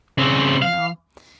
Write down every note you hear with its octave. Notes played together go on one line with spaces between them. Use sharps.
C#3 C4
F5